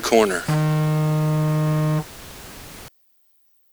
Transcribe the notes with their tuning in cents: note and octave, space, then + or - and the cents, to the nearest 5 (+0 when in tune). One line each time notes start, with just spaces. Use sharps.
D#3 -20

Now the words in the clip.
corner.